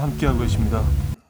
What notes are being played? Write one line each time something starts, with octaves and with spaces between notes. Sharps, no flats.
D2
E2
G2
E2
C#2
G#2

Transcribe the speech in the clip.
함께하고 계십니다.